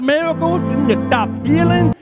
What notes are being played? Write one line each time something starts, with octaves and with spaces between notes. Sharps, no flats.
G2 E3 A3 C4
A#1 A2 F3 A#3